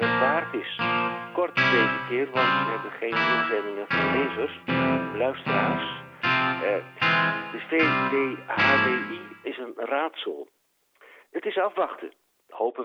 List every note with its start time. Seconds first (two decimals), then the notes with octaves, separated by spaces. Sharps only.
0.01 A#2 F3 A#3
0.79 A#2 F3 A#3
1.57 C3 G3 C#4 E4
2.35 C#3 G3 C4 F4
3.12 E3 A#3 E4
3.91 F2 E3 G3 C#4
4.68 F2 C3 E3 G3
5.46 E2 C3 G3
6.23 C3 F3 C4 F4
7.02 E3 G#3 C4 F4
7.79 C3 G3 C4 F4
8.57 G#2 F3 A#3 C#4 E4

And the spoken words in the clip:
het waard is. Kort deze keer, want we hebben geen inzendingen van lezers, luisteraars. Eh, de VWHWI is een raadsel. Het is afwachten. Hopen